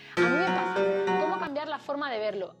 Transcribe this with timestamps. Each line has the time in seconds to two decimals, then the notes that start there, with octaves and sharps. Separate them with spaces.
0.17 F3
0.47 F#3
0.76 G3
1.07 F#3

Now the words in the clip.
a mí me pasa, ¿cómo cambiar la forma de verlo?